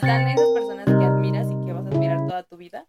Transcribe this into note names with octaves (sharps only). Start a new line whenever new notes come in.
C3 C4 A6 C#7
A#4
C3 G3 D#4 A#4
C#3 E4